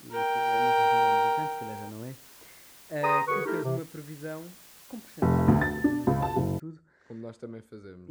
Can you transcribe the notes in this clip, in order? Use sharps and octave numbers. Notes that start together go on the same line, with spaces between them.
A#4 G5
G#4 B4 G5 A#5 C6 D#6
F#2 D3 G#4 B4 C#6
A3 D#4 E4 G4 A#4
C3
F1
D2
A6
D4
C#2
A5
F#1